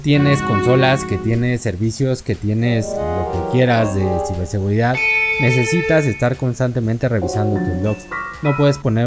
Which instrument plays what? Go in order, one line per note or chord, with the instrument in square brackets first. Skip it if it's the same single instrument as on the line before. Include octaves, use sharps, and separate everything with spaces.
[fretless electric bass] F2 G#2 [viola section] F#4
[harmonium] F#3 G3
A#2 G3 G#3
F4 G#4 D#5 F#5
E3 F#3 G4 A#4
F#3 C4 D#4 C5 C#5
G3 G4 G#4
[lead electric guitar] A4 [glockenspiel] C#7 D#7
[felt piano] F#4 G4 C5 C#5 F#5
D3 F3 F#3 A6
C#5
E7
C#6 D6 F6 A#6 B6
B5 E6 B6 D#7